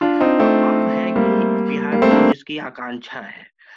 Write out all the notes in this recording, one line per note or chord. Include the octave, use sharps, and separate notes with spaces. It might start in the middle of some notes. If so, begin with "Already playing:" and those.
D4 F4
C4 D#4
A3 C4
G3 A#3
G3 A#3
A3 C4
A#3 D4